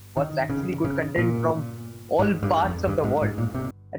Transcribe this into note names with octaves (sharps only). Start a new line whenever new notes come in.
D#3
C#3
C#3
A#2
G#2
G2
F2
G2
G#2
G#2
A#2
C3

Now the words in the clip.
what's actually good content from all parts of the world. I